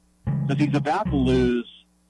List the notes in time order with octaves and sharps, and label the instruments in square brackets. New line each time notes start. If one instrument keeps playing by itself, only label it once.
[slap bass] C#3 E3 G3 G#3
C2 F3 F#3